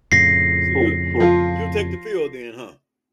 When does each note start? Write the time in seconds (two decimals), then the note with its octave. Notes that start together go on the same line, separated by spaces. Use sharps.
0.12 F2 A2 C#3 A#6 C7
1.20 F3 F4